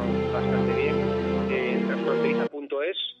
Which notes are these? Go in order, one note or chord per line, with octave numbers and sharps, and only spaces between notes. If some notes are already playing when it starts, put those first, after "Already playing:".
Already playing: E2 C3 G3 C4 F4
A4
E3 G3 A#3 F4
A#4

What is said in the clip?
bastante bien. Eh, en transfronteriza.es